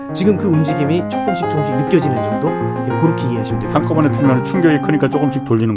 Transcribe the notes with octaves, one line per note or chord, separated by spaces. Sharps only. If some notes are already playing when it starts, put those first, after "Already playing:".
Already playing: C#4
D#3
G2
A#3
C#4
F3 F5
G#2
G#3
C4 G5
F3 F5
G#2 G#4
G#3 G#4
C4
F3
G#2 G4
G#3
C4
F3 G#4
A#2
C4
A#2 A#4
F3
A#2
C4
A#2
F3
A#2
C4
A#2
C5
G3 A#4
C#3
C4
C#3 G5
G3
C#3
C4 G5
C#3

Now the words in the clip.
지금 그 움직임이 조금씩 조금씩 느껴지는 정도. 예, 그렇게 이해하시면 될것 같습니다. 한꺼번에 틀면 충격이 크니까 조금씩 돌리는